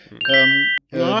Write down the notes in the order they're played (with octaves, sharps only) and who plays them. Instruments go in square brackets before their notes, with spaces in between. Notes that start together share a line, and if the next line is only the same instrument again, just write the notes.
[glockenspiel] F7
G6
G7
B6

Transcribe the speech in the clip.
Mhm. Ähm, äh, ja.